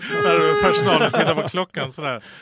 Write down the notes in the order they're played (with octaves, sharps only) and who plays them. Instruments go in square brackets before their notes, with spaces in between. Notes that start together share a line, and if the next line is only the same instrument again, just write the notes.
[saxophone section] G#4